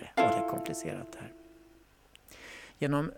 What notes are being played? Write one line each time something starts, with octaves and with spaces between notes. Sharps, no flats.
E4 F4 A4 F5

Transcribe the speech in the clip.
det. Ja, det är komplicerat det här. Genom